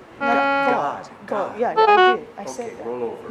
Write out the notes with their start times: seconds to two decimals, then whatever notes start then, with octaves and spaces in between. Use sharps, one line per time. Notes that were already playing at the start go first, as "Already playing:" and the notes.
0.22 C#4
1.77 A4
1.87 G#4
1.97 F#4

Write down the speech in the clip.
not God, God God. God yeah yeah I did I Okay, said that roll over.